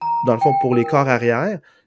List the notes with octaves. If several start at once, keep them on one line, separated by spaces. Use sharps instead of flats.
A#5
G5
A#4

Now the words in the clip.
dans le fond, pour les corps arrière,